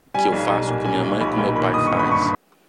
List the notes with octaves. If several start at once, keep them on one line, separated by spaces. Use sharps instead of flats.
G3 G#5
B1
B1
A#2
G3 G#5
B1
B1 B5
A#2
D#3 B5
G1 D#6
G1 C#6
B5
G2 C#6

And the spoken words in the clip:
que eu faço que minha mãe e que meu pai faz